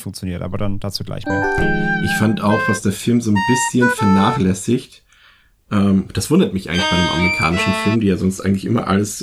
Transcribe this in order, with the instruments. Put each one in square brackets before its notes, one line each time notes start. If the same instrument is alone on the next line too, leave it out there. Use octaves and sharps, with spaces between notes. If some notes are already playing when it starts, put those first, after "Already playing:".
[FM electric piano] D4 B4 [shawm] G5
[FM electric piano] G4 F#5 A5
D#3 F3 G#3
[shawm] C5
[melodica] A#5
B4
A4
[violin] D#4 G6
D7
A3 E5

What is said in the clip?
funktioniert. Aber dann dazu gleich mehr. Ich fand auch, was der Film so ein bisschen vernachlässigt, ähm, das wundert mich eigentlich bei einem amerikanischen Film, die ja sonst eigentlich immer alles